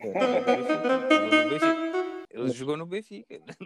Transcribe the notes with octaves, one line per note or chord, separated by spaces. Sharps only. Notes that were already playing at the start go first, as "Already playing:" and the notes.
C4
B3
B3
D#4
B3
C4
D#4
D#4
E4
F#4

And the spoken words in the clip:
Não é do Benfica. Jogou no Benfica. Ele jogou no Benfica.